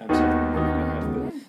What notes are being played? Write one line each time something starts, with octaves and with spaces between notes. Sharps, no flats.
D#2 D#3 B3 D#4 F#4
D#2 D#3 B3 D#4 F#4
C#2 C#3 B3 F#4